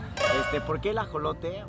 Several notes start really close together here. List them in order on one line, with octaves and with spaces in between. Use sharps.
G5 C#5 D#5 F#5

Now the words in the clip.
Este, ¿Por qué el ajolote?